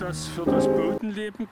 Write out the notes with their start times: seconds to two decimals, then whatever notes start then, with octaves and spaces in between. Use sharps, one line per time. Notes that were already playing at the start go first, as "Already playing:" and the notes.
Already playing: D#2
0.46 D#3 G#3 C4 D#4 G4